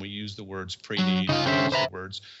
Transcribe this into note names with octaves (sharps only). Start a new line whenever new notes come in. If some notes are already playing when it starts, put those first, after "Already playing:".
F#3
C#3 D#4 F4
D3 C#4 G4 C5 E5
D3 B4 C5 E5 A#5